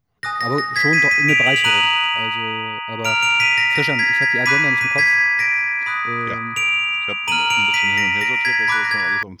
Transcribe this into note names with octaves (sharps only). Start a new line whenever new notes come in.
G#5 D#6 F#6 A#6
A#6
A#6
G#6 B6
B6 D#7
B6 D#7
D7 F7
F#7
F7
A#5 D#6 F#6 D#7 F#7
A#5 F6 D7 F7
D7 F7
B6 D#7
A#6
A#6
G#6 B6
G#6 B6
B5 D6 F#6 B6 D#7
B6 D#7
G#6 B6
A#6 D7
B5 D#6 F#6
D7 F7
A#5 F6 D#7 F#7
D7 F7
B6 D#7
A#6 D7
A#6 D7
G#6 B6
B5 D6 F#6 A#6
A#6
G#6